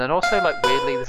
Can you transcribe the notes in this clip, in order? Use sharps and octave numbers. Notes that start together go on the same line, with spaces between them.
F5
B4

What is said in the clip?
then also like weirdly, this